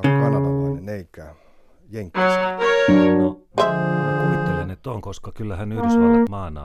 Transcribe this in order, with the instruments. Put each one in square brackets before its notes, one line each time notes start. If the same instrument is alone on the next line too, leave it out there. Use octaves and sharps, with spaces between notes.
[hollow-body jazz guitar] C#3
[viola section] F#3
A#4 C#5
[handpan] F#3 D4
[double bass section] D3 F3 [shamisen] G#3 E5 [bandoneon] G#4 C5
[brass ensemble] A#3